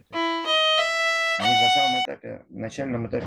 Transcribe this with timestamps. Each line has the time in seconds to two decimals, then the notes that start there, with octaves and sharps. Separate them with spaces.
0.14 E4
0.46 D#5
0.78 E5
1.41 F#5